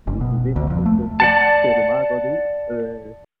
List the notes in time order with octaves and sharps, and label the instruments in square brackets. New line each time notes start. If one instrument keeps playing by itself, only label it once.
[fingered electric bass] F#1
B2
D2
F2
A3
[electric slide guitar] D5 F#5 A5